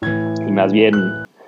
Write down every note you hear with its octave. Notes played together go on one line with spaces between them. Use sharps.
A2 E3 G#6
F#6